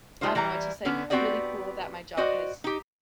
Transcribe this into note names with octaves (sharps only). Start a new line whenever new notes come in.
G3 G#3 D#4 F4 C5
E3 G3 E4 A#5
D3 B3 C#4
B3 C4 F#4 G4 D5 D#5
F#4 C5 D5 D#5
D#4 G4